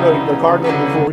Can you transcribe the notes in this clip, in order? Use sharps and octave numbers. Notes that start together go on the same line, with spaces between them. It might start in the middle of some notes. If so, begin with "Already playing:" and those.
Already playing: A2 C#3 E3 G3 B3 D#4
D3 F#3 B3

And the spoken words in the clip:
the, the Cardinals before we